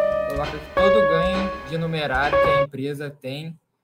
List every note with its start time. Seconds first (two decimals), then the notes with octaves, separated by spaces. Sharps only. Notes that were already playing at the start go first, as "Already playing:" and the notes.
Already playing: D5 D#5
0.77 C#5
2.33 C#5
2.44 C#5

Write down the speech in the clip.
coloca que todo ganho de numerário que a empresa tem,